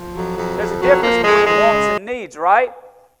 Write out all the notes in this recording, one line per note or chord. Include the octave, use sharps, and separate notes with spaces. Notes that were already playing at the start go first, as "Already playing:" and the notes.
Already playing: F3
F2 F#3
F2
F2
F2 F#3
F3 A#3
F2 G#3
D#2 G#3
C#3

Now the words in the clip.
There's a difference between wants and needs, right?